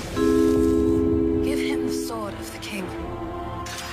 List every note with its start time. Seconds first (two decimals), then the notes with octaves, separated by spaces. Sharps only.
0.16 C4 E4 G#4